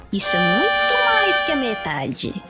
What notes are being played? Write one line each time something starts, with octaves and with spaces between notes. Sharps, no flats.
D5 G5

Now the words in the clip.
Isso é muito mais que a metade.